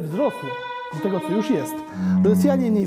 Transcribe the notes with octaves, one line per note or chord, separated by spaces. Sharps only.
B4
D#4
F#2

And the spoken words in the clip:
wzrosło do tego, co już jest. Rosjanie mniej